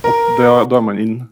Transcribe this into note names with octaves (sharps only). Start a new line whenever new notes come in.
A#4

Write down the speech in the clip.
At det, da er man inn.